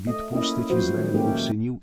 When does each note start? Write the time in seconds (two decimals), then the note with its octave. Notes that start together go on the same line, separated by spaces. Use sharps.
0.07 A3 D#5
0.32 A#3 C#4 E4 D#5
0.70 F3 F#3 B3 F#4 C5
0.98 D#3 G#3
1.14 A#2 A3 A#3 C#4 G4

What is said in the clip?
відпустить Ізраїлевих синів